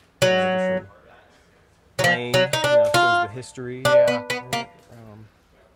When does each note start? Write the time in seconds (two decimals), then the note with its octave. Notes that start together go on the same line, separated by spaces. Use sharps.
0.22 F#3
1.99 F#3
2.04 F3
2.34 F#3
2.53 D#4
2.64 D4
2.94 F4
3.85 D4
4.08 B3
4.30 B3
4.53 A#3